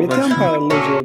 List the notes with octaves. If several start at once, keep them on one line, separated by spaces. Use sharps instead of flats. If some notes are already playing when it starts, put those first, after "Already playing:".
Already playing: F#3 B3
F4
E4
A#2 F#3 A3 C#4